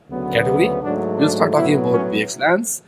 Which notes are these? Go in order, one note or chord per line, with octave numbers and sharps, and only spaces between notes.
D2 C#3 F#3 B3
G#2 F#3 A3 D4
D4
A2 F#3 B3 E4
C#4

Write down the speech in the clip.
category, we'll start talking about VXLANs.